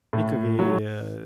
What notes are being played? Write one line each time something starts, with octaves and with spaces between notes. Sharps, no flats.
A2
F#3